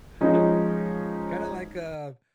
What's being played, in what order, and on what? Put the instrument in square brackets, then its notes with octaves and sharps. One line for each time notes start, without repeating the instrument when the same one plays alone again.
[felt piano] F3 G#3 C#4 D#4